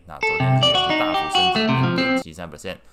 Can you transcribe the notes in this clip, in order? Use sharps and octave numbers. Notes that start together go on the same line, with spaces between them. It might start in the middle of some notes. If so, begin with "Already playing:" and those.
A4
C3
D5
F#4
D#4
G4
F#4
A3
C3
F3
C4